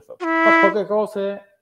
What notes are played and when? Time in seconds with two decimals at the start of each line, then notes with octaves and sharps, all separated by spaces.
0.20 F#4
0.24 E4